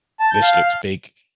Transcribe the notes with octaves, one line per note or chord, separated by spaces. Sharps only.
A5
G6
F5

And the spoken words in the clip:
this looks big.